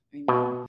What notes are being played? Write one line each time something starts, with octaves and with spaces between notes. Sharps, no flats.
B2